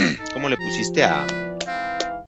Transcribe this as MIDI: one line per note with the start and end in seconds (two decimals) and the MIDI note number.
0.19 0.47 63
0.19 0.57 69
0.59 1.72 53
0.59 0.92 67
0.59 0.84 82
0.97 1.64 52
0.97 1.64 59
0.97 1.54 71
0.97 1.64 74
1.67 2.18 44
1.67 2.18 52
1.67 2.08 60
1.67 2.18 77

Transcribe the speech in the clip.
¿cómo le pusiste? A,